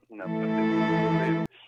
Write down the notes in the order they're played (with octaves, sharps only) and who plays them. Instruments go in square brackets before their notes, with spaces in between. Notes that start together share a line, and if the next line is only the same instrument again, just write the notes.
[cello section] E3 A3 E4 A4